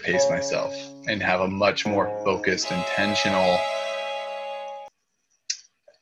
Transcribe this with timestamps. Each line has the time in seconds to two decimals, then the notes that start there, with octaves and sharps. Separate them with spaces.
0.13 C#3
1.85 G#2
2.63 G#3 C#5 E5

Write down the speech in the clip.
pace myself and have a much more focused, intentional